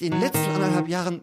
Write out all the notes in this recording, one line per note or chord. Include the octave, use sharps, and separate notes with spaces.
F#3
D#3